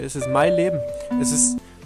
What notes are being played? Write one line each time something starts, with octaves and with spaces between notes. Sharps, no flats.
D5
B3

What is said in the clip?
Es ist mein Leben. Es ist